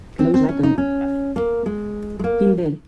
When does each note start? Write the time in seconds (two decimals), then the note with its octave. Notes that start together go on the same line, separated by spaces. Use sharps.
0.19 C4
0.34 C4
0.49 C#4
0.63 D#4
0.78 C#4
1.36 A#3
1.66 G#3
2.19 G#3
2.24 A#3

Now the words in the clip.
Close button. Vale. Finder.